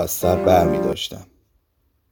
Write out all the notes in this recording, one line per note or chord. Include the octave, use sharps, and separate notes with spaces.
G3 F4
D4
F3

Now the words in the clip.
از سر بر می داشتم